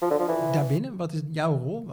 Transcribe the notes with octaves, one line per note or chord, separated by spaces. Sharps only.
F3
D3
F3
E3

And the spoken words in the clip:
daarbinnen, wat is jouw rol?